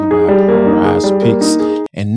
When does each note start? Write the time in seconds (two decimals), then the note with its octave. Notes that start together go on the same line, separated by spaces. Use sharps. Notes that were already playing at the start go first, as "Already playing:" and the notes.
Already playing: D#4
0.11 G#4
0.29 G3
0.48 A#3
0.66 D#4
0.85 G#4
1.04 G3
1.22 A#3
1.41 D#4
1.60 G#4